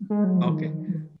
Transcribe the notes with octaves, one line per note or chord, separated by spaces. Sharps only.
G#3
F#3
F3
D#3